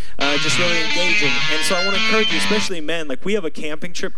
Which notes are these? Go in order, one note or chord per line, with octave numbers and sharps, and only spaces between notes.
D#3
D#3
B2
A3
D4
G#3
C#3
D#3
F5
A3
G2